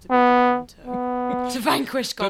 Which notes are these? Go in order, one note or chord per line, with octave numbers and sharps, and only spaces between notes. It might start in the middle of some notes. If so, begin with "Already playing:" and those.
B3
B3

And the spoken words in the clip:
to be the one to to vanquish God.